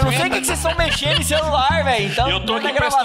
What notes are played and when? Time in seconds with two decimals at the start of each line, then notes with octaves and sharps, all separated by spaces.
0.02 C#3
0.23 C4
0.49 D2
0.78 E1
1.05 C#3
1.17 E2
1.43 D2
1.70 F2
1.99 D3
2.19 B1
2.44 A3